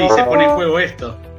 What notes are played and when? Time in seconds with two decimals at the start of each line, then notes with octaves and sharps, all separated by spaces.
0.01 F#3
0.09 A2
0.17 B3
0.26 B2
0.34 D4